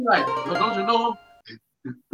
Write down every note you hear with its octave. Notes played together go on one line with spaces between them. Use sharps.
C5
A#4
D5
G#4
F5